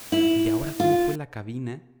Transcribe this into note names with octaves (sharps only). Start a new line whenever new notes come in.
E4
F4